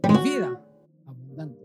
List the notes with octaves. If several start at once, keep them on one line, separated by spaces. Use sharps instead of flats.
G3
G#3
F#4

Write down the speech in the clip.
y vida abundante.